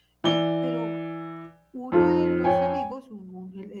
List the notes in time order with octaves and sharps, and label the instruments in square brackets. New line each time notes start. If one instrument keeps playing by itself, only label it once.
[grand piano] E3 D5 G7
[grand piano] F2 [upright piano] D#4 F4 A4
[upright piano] C#5 G5 G#5